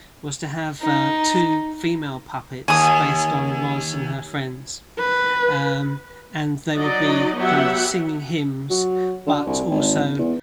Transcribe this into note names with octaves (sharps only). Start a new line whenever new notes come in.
D#4
D#2 G#5 D#6
B4
F#3 D#4 D5 D#5
F#3 B3 G4 E5 F#5
F#3
D3
C2
G#1
E2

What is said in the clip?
was to have uh, two female puppets based on Roz and her friends. Um, and they would be kind of singing hymns, but also